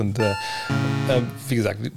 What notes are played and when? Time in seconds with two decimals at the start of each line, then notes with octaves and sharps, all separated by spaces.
0.20 A5 F6
0.70 A2 C#3